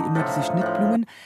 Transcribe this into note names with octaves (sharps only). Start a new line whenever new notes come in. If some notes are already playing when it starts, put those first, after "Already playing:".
Already playing: D3 D#4
A2 F3 A4
A2 F3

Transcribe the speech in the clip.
ich immer diese Schnittblumen.